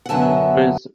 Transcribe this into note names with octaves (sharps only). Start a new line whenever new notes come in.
F#5
F#2 D3 F#3 B3 E5 A5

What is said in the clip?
Pues